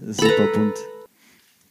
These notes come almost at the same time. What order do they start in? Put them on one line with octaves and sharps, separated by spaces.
B5 A4 A#5 B4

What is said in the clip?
Ist super bunt.